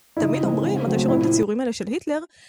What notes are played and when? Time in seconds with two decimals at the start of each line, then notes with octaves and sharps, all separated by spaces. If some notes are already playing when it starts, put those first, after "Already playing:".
0.17 E4
0.21 C#3 D#4
0.42 E3 G#3 C4
0.64 C#3
0.86 F#3 A3 C4
1.08 A#2 E4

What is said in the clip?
תמיד אומרים, מתי שרואים את הציורים האלה של היטלר,